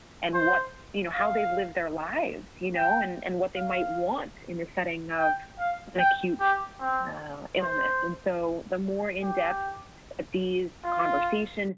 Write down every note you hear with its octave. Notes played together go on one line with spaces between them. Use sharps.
C5
F5
G5
F5
G5
F5
G5
G4
C4
C5
G4
F4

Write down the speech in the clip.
and what, you know, how they've lived their lives, you know, and, and what they might want in the setting of an acute uh, illness. And so the more in depth these conversations,